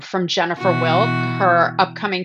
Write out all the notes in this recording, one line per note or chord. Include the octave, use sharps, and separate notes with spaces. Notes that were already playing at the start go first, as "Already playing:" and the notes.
B2 E3 F#4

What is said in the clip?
from Jennifer Wilck. Her upcoming